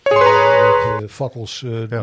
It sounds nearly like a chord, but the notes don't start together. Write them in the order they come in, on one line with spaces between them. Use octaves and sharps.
C#5 G#4 C6 B4 A#5